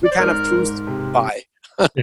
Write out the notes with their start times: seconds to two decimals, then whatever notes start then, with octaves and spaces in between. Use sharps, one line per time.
0.05 D5
0.11 C5
0.18 G#2 A#4
0.53 G#2
0.87 C3